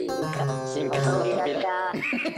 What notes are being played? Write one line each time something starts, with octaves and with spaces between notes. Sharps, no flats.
C4
D#3
C#3
C3
C#3
C3
A#2